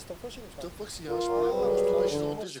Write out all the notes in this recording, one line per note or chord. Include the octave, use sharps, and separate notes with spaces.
F4 A#4
F#3 G3 G#4 B4
D3